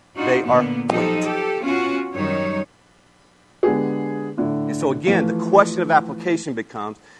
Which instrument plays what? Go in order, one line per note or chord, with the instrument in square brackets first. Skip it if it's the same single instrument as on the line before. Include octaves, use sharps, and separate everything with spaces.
[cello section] D4 D#4 F4 F#4
A#2 D3 A#3 B3
F3 F#3 D#4 G4 A4 D#5
G4 A4
B3 C#4 F4 F#4
F#2 D#3 G3 D#4 C#5
[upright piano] D3 G#3 B3 G4 G#4
A2 D3 E4
E3 F3 A3 F4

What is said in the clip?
they are linked. And so, again, the question of application becomes